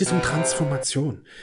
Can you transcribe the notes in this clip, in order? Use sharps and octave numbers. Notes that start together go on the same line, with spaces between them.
B2
C3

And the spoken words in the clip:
es um Transformation.